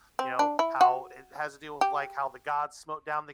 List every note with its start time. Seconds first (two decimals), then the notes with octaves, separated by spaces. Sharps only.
0.19 C4
0.39 D4
0.59 E4
0.81 F#4
1.81 G4